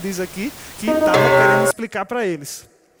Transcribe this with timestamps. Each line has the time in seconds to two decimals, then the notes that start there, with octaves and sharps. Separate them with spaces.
0.88 D#4
1.14 C3 C#5